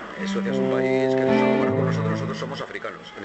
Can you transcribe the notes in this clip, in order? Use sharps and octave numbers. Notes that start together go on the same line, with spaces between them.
G3
C3
A3 D4 A#4
A2 E3